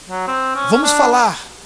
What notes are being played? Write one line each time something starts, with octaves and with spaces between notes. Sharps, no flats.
F#3
C4
C#4
C#4
D4